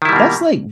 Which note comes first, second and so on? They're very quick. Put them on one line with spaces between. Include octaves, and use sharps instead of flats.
D#3 E4 G3 B2 A#3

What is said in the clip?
that's like